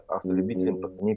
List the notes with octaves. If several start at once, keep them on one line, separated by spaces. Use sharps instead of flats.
F#2
F#2